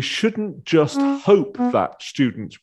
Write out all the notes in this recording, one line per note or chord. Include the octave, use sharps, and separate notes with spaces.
C#4
B3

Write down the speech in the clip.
shouldn't just hope that students